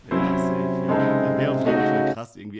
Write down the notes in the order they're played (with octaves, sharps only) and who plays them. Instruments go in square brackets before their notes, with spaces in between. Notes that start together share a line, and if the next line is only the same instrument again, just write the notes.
[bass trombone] C3 [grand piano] F#3 C#4 E4 C5
[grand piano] C#3 G#3 C4 D#4 A4
[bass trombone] C#3 [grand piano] A3 D#4 F#4